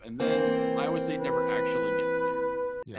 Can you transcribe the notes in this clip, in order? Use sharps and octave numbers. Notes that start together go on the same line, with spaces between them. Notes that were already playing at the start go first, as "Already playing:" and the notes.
E3 A#3 C4
B4